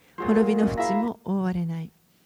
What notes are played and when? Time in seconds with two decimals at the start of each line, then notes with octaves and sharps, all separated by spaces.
0.18 A#2 F3 F#3 G#3 C5
0.58 C#2 D#5
0.77 E4 G#4 E5 F5 A#5 B5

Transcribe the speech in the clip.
滅びの淵も覆われない。